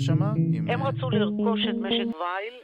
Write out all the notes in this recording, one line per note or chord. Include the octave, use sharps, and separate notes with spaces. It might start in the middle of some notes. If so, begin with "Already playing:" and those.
Already playing: A#2 C#3
D#3
E3
G#3
G#3
A#3
A#3